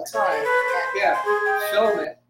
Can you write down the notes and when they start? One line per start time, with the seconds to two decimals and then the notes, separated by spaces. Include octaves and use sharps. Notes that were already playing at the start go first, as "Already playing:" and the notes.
0.13 C#5
0.31 A4
0.44 B4
0.68 C5
1.01 G#5
1.13 C6
1.25 G#4
1.46 G5
1.61 D#5
1.85 G#4